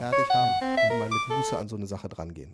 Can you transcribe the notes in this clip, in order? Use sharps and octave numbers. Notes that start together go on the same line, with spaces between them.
C#5
F#5
C4
E5
A#4
D6
A4